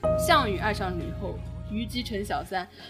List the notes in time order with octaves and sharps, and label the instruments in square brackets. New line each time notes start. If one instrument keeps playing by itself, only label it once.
[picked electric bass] A#1 E2 [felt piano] D#5